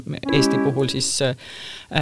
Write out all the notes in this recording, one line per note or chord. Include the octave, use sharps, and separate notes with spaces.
G#3 C#4 E4 G4